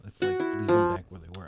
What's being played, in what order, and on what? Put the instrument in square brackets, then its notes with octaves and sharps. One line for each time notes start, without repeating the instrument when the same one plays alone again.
[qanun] F#4
E4
F3